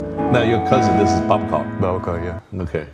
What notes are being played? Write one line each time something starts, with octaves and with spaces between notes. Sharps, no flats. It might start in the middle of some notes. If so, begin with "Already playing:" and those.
Already playing: F#2 E3 A3 D4
F#2 E3 A3 D4 G#5
F#5
E5
F#5
A2 G#3 B3 E4